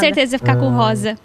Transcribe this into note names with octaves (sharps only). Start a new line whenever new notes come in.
B2